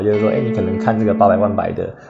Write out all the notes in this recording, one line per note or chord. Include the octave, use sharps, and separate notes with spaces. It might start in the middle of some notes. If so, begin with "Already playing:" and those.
A3 A4